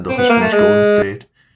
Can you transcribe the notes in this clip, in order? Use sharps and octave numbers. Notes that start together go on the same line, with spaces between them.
C4
B3
A#3
A3
G#3